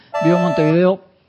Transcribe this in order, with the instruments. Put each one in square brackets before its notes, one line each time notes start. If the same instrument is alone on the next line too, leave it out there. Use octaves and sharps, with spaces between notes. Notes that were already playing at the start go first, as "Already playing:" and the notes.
[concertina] D5 A5 [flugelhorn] E5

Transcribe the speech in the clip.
Vivo en Montevideo.